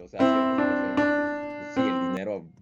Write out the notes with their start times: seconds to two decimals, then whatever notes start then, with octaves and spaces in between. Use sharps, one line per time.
0.19 C4 E4
0.58 D4
0.97 D4
1.76 C4